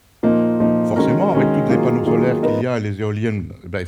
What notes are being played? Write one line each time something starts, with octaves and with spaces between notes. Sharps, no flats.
A#2 F3 A#3 D#4
A#2 F3 A#3 D#4
D#3 G#3 C#4 F#4 A#4
D#3 G#3 C#4 F#4 A#4
D#3 F#3 A#3 F4 G#4
D#3 F#3 A#3 F4 G#4
F3 B3 D#4 A#4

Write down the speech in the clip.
Forcément, avec tous les panneaux solaires qu'il y a et les éoliennes, eh ben, il